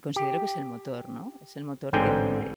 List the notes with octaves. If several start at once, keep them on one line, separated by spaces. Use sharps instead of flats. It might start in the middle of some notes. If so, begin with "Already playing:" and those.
G4
A1 G#2 D3 C4 G5 G#5